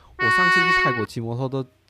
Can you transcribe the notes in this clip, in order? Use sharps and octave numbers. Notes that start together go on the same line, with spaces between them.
F#4